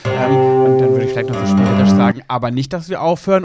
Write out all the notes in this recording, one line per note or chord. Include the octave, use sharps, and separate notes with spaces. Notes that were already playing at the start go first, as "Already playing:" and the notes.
C3
G2
F#2
G2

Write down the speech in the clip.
Ähm, und dann würde ich vielleicht noch so spielerisch sagen, aber nicht, dass wir aufhören,